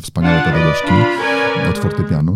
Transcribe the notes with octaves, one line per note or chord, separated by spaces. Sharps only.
D4 F4 G#4 F#5 A5
B4 D5 D#5
D4 F4 B5
C#4 A#4 B4 D5 G#5
G#3